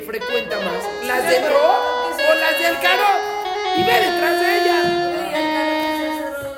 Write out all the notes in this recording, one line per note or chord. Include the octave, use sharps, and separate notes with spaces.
B4
C#5
D#5
C#5
B4
A#4
G#4
F4
F#4
G#4
A#4
B4
C#5
C#5
B4
G#4
F#4
G#4
F#4
F#4
F4
D#4